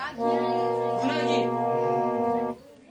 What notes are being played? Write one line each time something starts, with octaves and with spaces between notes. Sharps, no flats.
B2 A#3